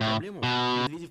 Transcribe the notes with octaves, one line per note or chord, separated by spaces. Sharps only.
A2
B2